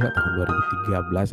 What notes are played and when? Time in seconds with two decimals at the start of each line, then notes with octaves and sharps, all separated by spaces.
0.01 G6
0.17 F6
0.49 D#6